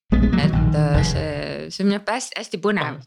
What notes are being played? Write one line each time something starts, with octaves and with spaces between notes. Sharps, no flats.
A#1 G#2 G#3 B3
G#3 B3
F#3 A#3
D#3 F#3
A#1 G#2
F1 D#2 C#3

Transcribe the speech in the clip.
et äh, see, see on hästi, hästi põnev.